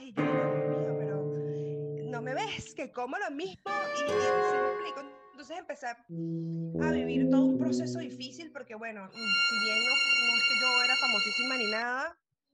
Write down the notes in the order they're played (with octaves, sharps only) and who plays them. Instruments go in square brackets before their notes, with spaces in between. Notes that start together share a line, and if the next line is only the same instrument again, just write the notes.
[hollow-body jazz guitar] A#2 D3 D#3 C4 D#4
[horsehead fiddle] D5
[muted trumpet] F#4 [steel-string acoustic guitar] G#4 [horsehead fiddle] C5
[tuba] E3
E2
C4
B2
[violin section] F6 C#7